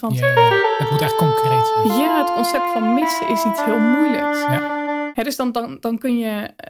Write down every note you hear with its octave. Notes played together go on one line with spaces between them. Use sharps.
C#5
A#4
G4
A4
F4
E4
D4
D4
D4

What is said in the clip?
Want ja, ja, ja, het moet echt concreet zijn. Ja, het concept van missen is iets heel moeilijks. Ja. He, dus dan, dan, dan kun je